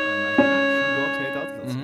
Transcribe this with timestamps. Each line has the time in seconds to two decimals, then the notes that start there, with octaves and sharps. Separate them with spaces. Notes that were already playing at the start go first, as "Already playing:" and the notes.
Already playing: D#4 C#5
0.38 C#4